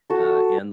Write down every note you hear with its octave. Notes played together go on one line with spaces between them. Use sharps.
F#4 A4